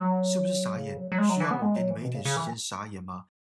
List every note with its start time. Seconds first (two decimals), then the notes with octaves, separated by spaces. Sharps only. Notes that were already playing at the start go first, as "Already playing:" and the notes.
Already playing: F#3
0.76 C#3
0.97 F#3
1.12 F#3
1.18 G#3
1.29 F#3
1.40 E3
1.51 B3
1.62 G#3
1.76 F#3
1.90 E3
2.05 B2
2.14 C#3
2.25 C#3
2.36 E3